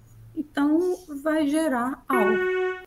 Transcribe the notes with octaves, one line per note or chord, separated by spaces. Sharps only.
F#4